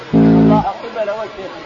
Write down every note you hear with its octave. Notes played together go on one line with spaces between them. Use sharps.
A1